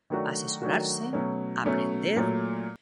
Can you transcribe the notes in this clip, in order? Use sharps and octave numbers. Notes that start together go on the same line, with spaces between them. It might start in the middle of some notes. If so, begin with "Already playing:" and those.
D#3 F#3 A3 D4 F#4
D#3 F#3 A3 D4 F#4
B2 F#3 A3 C#4
B2 F#3 A3 C#4
A#2 F#3 A3